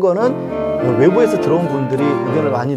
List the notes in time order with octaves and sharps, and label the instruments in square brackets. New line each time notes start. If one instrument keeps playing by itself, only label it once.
[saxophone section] C3 F3 A3 C4 D#4
D#2 D3 A3 D#4
G2 D#3 G3 D4 F4
D#2 D#3 A3 D#4
G2 D3 A3 C4 F4
C3 G3 D4
A#2 G3 A#3 F4
A2 G3 C4 F4